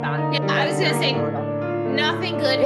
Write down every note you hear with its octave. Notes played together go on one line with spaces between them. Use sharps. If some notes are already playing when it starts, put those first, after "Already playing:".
Already playing: D3 A#3
D#4
G3
D3
A#3
A2
D4
F4
A3
A2
D4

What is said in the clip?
that. Yeah, I that's was gonna say, Florida. Nothing good Welcome.